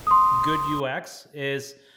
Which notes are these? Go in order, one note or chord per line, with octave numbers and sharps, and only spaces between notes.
C6 D#6